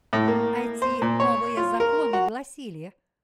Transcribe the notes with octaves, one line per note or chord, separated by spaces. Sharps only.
A2
A#3
C5
A#2
C#5
F4
A#4
F#4